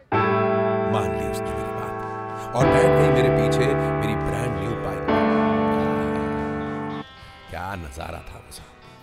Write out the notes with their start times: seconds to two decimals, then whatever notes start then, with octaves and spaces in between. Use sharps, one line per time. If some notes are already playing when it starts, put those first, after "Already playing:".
0.12 A2 G3 E4 A4
2.60 D2 D3 B3 E4 G4
5.08 G2 D3 A3 D4